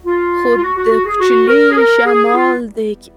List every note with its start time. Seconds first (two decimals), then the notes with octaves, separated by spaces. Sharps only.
0.05 F4
0.57 F4
0.62 F#4
0.77 F#4
0.91 F#4
1.06 G#4
1.20 F#4
1.48 A#4
1.70 G#4
1.77 A#4
2.06 G#4
2.35 F4